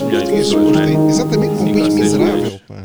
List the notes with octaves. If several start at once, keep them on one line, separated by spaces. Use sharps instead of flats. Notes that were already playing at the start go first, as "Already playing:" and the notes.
Already playing: G#3 C#4
F4
G#3
D#4
D#3
D#4
D#3
G#3
G#2
G#2
G#3
F4